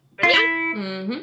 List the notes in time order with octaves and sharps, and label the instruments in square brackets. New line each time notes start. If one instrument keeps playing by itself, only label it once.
[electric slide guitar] F4
E4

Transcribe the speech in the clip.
¿verdad?